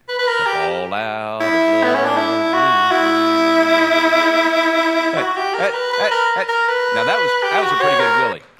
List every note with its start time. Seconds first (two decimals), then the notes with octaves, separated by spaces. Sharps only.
0.09 B4
0.19 B4
0.27 A#4
0.46 G4
1.40 E4
1.83 B3
1.95 C#4
2.06 D4
2.17 E4
2.53 F#4
2.91 E4
5.17 F#4
5.37 G4
5.55 A#4
5.73 B4
5.93 B4
6.11 A#4
6.49 A#4
6.68 B4
7.43 G4
7.62 F#4
7.81 C#5
7.99 A#4